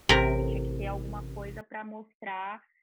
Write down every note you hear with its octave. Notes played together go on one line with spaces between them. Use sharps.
A1 C3 A#4